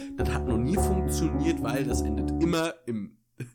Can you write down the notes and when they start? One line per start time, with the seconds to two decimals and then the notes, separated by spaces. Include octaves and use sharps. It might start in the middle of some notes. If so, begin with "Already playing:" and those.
Already playing: C#4
0.19 D2
0.47 D2
0.77 D2
1.05 D3
1.33 C#4
1.62 D3
1.90 D2
2.18 D3